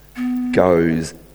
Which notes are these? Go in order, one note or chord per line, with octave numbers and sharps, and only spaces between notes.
B3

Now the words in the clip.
goes